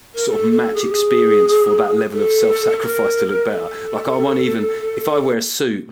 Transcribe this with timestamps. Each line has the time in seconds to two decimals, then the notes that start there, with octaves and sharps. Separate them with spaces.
0.15 A#4
0.29 A4
0.51 A4
0.74 G#4
0.81 G4
0.89 G#4
2.13 A4
2.82 A#4
3.52 A4